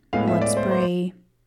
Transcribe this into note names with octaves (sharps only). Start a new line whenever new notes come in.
A2 G#3 B3 F5
E5
D5
C5
C5